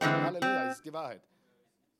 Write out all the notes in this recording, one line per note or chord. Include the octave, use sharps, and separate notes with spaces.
D3 E3 G#3 C4
C4